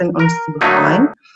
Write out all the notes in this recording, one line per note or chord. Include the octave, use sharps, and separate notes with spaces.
A#4
D3 F#3 A3 A#3 D#4